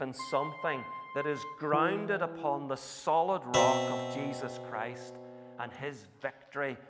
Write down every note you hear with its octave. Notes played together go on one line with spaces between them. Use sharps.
C6
E3
B2 C4 E5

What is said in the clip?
in something that is grounded upon the solid rock of Jesus Christ and his victory